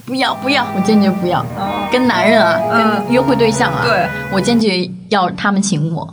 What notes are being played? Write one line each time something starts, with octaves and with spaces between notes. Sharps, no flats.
G#2 E3 G#3 G4
E2 D#3 G3 A#3
D#4
A#2 A#3 E4
G#4
D#2 C#3 E3 A#4
B4
D#2 C#3 G#3 B4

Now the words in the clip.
不要不要，我坚决不要。哦，跟男人啊，跟约会对象啊，对，我坚决要他们请我。